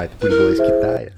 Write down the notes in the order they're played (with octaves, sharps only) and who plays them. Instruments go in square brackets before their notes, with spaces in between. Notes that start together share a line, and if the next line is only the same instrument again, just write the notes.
[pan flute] B4
[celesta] E4 [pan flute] A#4
[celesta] G#4 C5 E5